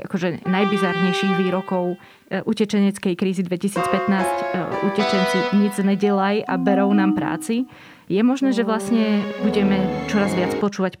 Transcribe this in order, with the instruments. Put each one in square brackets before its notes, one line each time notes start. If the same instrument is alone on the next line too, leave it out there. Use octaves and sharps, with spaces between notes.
[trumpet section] G4
[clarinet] F#4 [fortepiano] C5 F5 D#6
[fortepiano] E4 F4 G#5 [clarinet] C#5
[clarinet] E4 [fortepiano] G4 D5
[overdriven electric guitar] B3 [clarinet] E5
[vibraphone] F#5
C4
F#5
D#4
[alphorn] G3
[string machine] G#3 C#5
[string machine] D#2 A4 [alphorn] B3
[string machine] C#4 C#6 C7
[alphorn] G#2 [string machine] C4 F#4 A#4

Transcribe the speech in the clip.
akože najbizarnejších výrokov e, utečeneckej krízy 2015, e, utečenci nic nedelaj a berou nám práci, je možné, že vlastne budeme čoraz viac počúvať